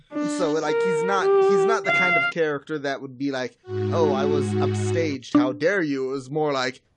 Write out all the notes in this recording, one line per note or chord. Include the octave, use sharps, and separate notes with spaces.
D4
A#4
G4
F5
G#2 F#4
D4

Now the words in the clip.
So like he's not he's not the kind of character that would be like, "Oh, I was upstaged. How dare you?" It was more like,